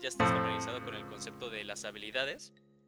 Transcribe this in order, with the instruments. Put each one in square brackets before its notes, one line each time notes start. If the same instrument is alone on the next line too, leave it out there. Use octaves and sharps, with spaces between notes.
[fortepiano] F2 A2 A4 C5 A5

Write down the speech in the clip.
ya estás familiarizado con el concepto de las habilidades.